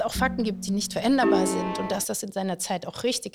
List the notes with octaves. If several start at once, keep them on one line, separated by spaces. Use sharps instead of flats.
F#3 A#3
G#2 A3 C#4 E4 G4